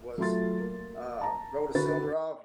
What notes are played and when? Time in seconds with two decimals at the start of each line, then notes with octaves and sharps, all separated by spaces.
0.18 F#3 A3 F4 C6 A6
0.59 A#3
1.21 A5 A#5
1.75 D3 F#4 B4 A6